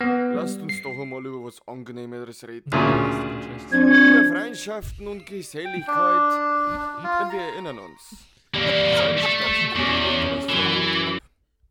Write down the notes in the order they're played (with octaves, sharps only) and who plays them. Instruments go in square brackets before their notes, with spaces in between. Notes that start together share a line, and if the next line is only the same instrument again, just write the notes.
[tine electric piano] B3
G3
C7
[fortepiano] D2 A#2 C#3
[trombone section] F3 C4 D4 [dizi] G#6
[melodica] G5
D4
F4
A#5
[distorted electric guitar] E3 A#3 [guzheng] G3
[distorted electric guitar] A3 A4
[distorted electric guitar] E2 [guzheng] C#4 D5
[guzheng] F#2 [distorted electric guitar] E3